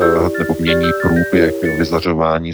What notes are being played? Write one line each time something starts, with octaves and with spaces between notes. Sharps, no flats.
E4 G4 D5 E6 G6
F6 A6
G4 D5 F6 A6
E6 G6
F6 A6
G6 A#6
E4 G4 A#4 C#5
A6 C#7